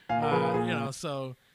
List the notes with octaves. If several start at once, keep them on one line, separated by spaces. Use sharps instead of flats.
A#2 F5 G#5
A#4
F3 G#4 B4
A#2 G#4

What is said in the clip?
Uh, you know, so